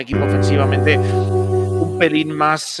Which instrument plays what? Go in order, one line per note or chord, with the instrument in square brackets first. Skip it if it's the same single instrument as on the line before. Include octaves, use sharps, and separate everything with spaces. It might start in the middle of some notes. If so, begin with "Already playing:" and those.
[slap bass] G2 [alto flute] F#4